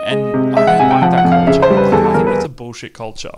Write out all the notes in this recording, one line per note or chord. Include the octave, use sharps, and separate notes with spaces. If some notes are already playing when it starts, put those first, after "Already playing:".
Already playing: D#5
G#3
C3
G#3 E5
F#5
C3 G#5
G5
F3 F#5
F#5
F2
F5
C#3 E5
C5
G3
B4
E2 A4
A4
E2 A#4
B4